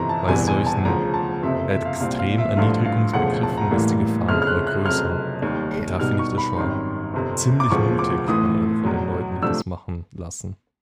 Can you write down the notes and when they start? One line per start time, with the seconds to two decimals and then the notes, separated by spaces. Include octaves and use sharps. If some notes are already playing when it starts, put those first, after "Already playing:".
Already playing: G1 F2 C3 E3 A#5
0.09 A5
0.28 E1 E2 C3 E3 G3 G#5
0.48 G#5
0.66 A5
0.85 D2 C#3 F3 A#5
1.14 A5
1.43 F#1 F2 C3 E5
1.71 E5
1.85 F5
2.00 C2 A#2 G3 C4 F5
2.19 F5
2.38 E5
2.56 A1 G2 D3 F3 A3 F5
2.85 F5
3.13 E1 D2 C#3 F3 A3 F#5
3.43 A5
3.57 A#5
3.71 A1 A2 E3 G3 A#3
4.28 G1 F2 C#3 F6
4.42 F6
4.47 F#6
4.67 F#6
4.85 F1 F2 C#3 F#3 F6
5.42 D#2 D#3 G3
6.00 B1 B2 G3 B3 D#4 F6
6.19 C#6
6.38 B5
6.56 G#1 F#2 D#3 G3 C6
7.14 G1 F2 C3
7.60 D6
7.71 E1 D2 C#3 F3 C#6
7.99 D6
8.28 A1 A2 E3 D#6
8.84 E2 B2 F#3
9.42 C3 F3 A3 D4 E6